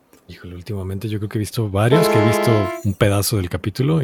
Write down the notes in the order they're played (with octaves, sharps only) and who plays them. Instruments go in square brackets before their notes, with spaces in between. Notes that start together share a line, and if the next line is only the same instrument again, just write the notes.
[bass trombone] G#3 [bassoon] A3 [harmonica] E4 F4 [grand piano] A4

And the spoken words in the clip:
Híjole, últimamente yo creo que he visto varios, que he visto un pedazo del capítulo